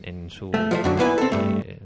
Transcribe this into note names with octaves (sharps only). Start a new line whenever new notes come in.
A3
F3 G#3 A3
F#2 D3 F#3
A#3 B3 E4 B4 D#5 G#5
C4 A4
G2 A3